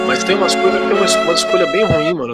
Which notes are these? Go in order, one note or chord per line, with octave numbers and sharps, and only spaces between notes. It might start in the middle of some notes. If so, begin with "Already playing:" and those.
Already playing: F#3 A3 C#4 F5
F5
E5
E5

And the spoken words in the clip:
Mas tem umas coisas que tem uma, uma escolha bem ruim, mano.